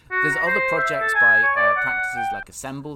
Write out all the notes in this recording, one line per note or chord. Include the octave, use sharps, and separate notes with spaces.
F#4
A#5
C5
E5
A4
G#5
C#5
D5
F#5
G5